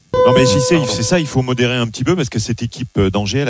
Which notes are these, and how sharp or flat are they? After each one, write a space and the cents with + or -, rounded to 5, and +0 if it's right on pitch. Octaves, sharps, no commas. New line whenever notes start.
B4 +35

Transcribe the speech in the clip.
Non, mais sais, Pardon. c'est ça, il faut modérer un petit peu parce que cette équipe euh, d'Angers, elle